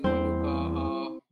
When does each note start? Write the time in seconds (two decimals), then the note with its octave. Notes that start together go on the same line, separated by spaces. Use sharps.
0.04 E2 G3 A#3 C4 E4 C5